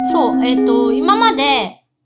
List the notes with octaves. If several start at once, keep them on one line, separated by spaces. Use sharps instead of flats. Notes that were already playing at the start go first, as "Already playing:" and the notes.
Already playing: C4 F#5
E4
C4
G#4
C4
D#4
A4